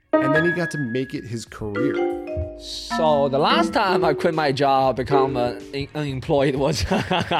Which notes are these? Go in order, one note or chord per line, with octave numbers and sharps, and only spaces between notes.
D#4
G#6
D4 F4 B4
F4 G4 C5 F#5 G5
D#5
A#3 F5 B5 E6 A6
A#5
G3 A3 E4 B4 C5
F#4
D4 G4 A4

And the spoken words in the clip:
and then he got to make it his career. So the last time I quit my job, become uh, un- unemployed was.